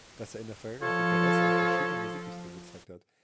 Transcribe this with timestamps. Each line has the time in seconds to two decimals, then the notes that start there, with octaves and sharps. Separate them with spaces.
0.82 F3 F4 A4 C#5